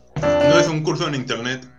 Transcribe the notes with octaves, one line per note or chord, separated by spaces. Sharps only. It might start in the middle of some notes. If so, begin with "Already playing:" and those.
F2 D4
D4
F3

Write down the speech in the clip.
No es un curso en internet.